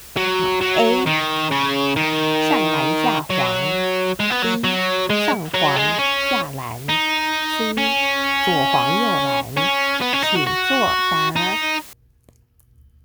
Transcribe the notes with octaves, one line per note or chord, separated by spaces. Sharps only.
F#3
F#3
D#3
C#3
D#3
F#3
G#3
B3
F#3
F#3
G#3
F#3
G#3
C#4
D#4
C#4
C#4
B3
C#4
D#4
F#4
F#4
D#4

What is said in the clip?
好，A 上蓝下黄，B 上黄下蓝，C 左黄右蓝，请作答。